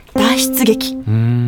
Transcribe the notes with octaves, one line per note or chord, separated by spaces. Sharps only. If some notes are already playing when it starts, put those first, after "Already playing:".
C4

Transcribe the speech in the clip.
脱出劇。